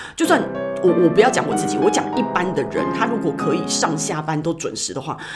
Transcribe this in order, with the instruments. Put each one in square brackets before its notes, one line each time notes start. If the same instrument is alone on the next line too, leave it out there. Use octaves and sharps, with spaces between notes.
[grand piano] C3 E3 G3 C5
C#5
A#2 F3 A3 C4 D5
E5
G#2 D#3 G3 F#5
G#5
C3 E3 G#3 C4 A#5
C#3 F3 G#3 C4 C6
B2 G#3 C#4 D#6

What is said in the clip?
就算。我我不要讲我自己，我讲一般的人，他如果可以上下班都准时的话，